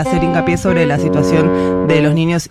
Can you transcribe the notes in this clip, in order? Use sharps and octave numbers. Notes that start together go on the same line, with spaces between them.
C4
B3
F#2
D3